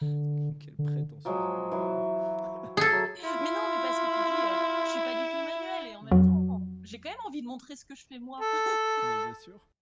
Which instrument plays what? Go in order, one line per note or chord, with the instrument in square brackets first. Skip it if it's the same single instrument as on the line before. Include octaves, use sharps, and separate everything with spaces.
[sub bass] D3
D3
[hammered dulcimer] F3 F#3 G#3
E3 F#3
[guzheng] G#4 A4
[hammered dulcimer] F#3
[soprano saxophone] E4 [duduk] F4
[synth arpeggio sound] F2 F#3
[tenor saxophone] A4